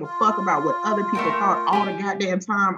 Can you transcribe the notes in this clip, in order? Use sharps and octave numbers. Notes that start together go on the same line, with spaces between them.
F4
A3 A#4 G5
G4 G#5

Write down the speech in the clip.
a fuck about what other people thought all the goddamn time,